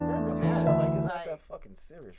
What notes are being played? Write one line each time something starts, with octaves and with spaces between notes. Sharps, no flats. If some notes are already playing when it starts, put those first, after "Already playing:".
Already playing: E2 D4 A5
A3
E3
D2 E5